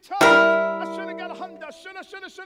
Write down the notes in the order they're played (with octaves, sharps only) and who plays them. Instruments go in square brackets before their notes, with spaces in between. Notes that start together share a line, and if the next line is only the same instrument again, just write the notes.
[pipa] G3 A#4 [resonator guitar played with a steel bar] E4